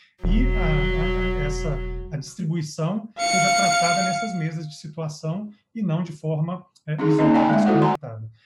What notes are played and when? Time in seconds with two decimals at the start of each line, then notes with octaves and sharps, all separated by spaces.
0.24 E1 F#3
3.18 F5 C#7
6.99 C4 D4 D#4 G#4
7.19 A#3 C4 C#4 D#4 D#5
7.34 D5 D#5 G5 G#5 B5
7.49 G#3 A3 E5
7.66 E4 F#4 A4 C5 D5 F#5
7.82 D5 F#5 G#5 A#5 C6